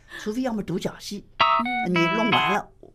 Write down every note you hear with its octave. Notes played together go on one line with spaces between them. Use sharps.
E5 A#5 C#6 D#6 E6
F#5
E4
E4 G#4 F#5 A5 C6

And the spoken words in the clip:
除非要么独角戏，嗯，你弄完了